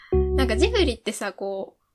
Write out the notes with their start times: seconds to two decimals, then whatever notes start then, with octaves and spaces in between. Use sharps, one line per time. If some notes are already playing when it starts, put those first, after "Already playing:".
0.13 C#2 F#4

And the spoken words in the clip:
なんかジブリってさ、こ